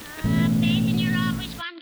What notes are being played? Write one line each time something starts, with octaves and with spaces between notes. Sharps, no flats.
A1 B2 A3